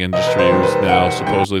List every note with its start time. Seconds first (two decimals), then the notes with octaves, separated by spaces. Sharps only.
0.13 E1 D#5
0.27 B4
0.39 C5
0.50 D#2 D#3 G3
0.63 B4
0.88 E1 F#5
1.25 D#3 G3 G5